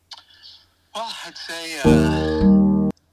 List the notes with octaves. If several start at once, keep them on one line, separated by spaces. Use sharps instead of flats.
D#2 F#3 D#4
G3